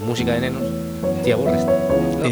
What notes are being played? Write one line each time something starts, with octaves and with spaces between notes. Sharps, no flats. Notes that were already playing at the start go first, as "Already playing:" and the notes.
Already playing: A4
E2 E3 A3
E2 E3 A3 C#5
F#2 E3 B3 C#5
B4
F#2 E3 B3 E5
C#5
C#2 C#3 E3 B3 C#5